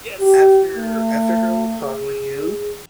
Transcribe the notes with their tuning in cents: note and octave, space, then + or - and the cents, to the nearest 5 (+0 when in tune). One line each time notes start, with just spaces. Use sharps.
G4 -25
A3 +40
G#4 -10